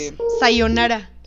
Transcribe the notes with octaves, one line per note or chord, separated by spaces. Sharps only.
A#4
A4
D2
F4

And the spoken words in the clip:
eh, Sayonara.